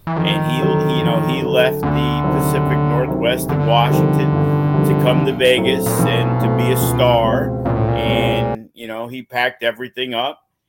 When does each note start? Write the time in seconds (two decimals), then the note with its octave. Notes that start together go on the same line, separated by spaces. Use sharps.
0.07 E3
0.16 F2 D#3
0.59 D3 F#3
1.00 F2
1.42 D3 F#3
1.83 D2 D3
2.24 C3 D#3 F#3
2.66 D2
3.08 C3 D#3 F#3
3.49 G1 D3
3.90 F2 C3 D#3 G3
4.33 G1
4.74 F2 C3 D#3 G3
5.16 B1
5.56 A2 F#3 A3 C4
5.86 A#2
5.98 B1 B2
6.40 A2 F#3 A3 C4
6.81 C#2
7.23 B2 G#3 C4
7.65 C#2 A#2
7.76 A2
7.88 A#2
8.06 B2 G#3 C4